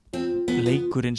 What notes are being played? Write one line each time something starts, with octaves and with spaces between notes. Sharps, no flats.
C4 F4
B3 F4
B3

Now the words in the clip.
leikurinn